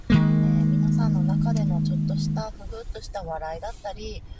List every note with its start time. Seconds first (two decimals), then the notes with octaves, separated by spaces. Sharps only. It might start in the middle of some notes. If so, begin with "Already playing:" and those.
0.10 D#3 G#3 A#3